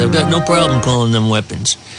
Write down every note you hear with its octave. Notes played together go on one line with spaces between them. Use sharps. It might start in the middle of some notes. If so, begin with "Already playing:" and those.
Already playing: G2 F3
D#5 G5
D#2 D#3 C5 D#5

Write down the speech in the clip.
I've got no problem calling them weapons.